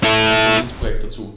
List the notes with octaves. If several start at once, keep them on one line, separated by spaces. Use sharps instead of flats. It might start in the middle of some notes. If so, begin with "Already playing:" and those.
E4 A4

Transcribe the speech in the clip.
und holen die ins Projekt dazu.